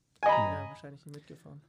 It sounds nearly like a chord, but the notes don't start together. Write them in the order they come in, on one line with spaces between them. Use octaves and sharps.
G#5 D#5 B5 A#5